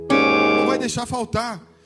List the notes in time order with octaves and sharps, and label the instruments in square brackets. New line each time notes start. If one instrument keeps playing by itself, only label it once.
[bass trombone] D#2 [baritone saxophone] G#2 [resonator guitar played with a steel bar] C#4 [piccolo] D6